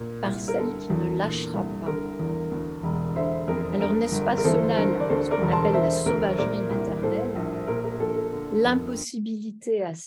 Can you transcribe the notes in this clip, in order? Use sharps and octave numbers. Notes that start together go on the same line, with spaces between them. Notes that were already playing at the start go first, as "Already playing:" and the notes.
Already playing: A#2
C2
A#4
D3 A4
E2
A#2
C2
D3 A#4
E2
D2
E1
D3 C5 E5
F2 A#4
G2 A#4
G1
A#4
E3 A4 C5
C5
G2 A#4
D5
D2 A4 C5
A#4 D5
E1
A5 C6
D3 C5 E5
D2 A#4
A#2 A#4 D5
C2
A2 A4 C5
A#1
A#2 A#4
A#4
A#1 A4
A4
D3
F2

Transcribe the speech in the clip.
par celle qui ne lâchera pas. Alors n'est-ce pas cela, ce qu'on appelle la sauvagerie maternelle, l'impossibilité